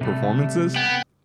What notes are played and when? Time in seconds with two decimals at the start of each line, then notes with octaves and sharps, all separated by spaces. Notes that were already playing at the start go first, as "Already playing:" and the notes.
0.01 C3 G3 A3
0.76 B3 G5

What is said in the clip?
performances.